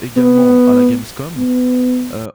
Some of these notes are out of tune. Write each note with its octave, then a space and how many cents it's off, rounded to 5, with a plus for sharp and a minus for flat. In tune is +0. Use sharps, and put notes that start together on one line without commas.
B3 +5
B3 +25